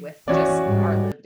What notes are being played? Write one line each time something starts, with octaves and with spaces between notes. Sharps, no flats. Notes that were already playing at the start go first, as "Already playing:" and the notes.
E3 C#4 F#4 C#5 D5
G#2 G3